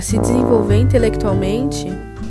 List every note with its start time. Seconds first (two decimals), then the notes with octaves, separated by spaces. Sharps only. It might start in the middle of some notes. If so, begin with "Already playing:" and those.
0.15 A#1
0.98 D3